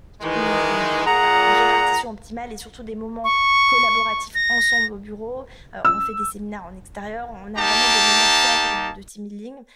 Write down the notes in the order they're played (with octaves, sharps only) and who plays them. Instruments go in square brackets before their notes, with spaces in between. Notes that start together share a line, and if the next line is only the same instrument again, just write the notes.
[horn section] D#3 E3 G#3
[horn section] A#2 G#4 F#5 [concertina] A#5
[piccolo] C#6
A#6
[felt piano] E6
[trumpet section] A#3 D#4 G4 A5